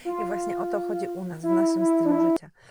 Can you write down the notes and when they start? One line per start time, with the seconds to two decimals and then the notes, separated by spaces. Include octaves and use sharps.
0.05 F4
1.43 E4
1.77 E4
2.05 D4
2.12 E4